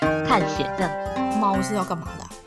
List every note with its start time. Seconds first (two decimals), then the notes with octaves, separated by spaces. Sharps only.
0.02 D#3
0.40 G3
0.78 G3
1.16 C4
1.54 C3